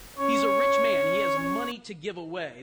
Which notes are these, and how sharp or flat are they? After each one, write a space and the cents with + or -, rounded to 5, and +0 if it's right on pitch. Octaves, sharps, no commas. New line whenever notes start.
C#4 +0 C#5 +0